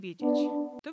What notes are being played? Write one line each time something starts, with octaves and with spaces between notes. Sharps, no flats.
B3 D4